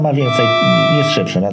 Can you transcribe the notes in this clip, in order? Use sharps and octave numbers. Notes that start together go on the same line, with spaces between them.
E5 D6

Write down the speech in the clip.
ma więcej, jest szybszy, no